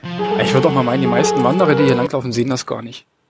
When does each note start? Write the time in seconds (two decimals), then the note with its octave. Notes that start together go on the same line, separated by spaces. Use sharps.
0.05 F3
0.18 F#3 G#4
0.31 G3 A4
0.48 G3
0.55 F#3
0.79 F#3
1.05 G#4
1.18 A4
1.23 G#4
1.60 A#4
1.78 B4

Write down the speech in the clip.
Ich würde auch mal meinen, die meisten Wanderer, die hier langlaufen, sehen das gar nicht.